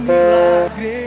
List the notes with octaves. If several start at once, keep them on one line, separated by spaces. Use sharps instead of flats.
F3